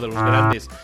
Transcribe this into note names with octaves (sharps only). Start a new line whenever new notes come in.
A2